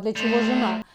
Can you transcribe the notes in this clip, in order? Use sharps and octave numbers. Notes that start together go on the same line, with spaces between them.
G3 A3 C5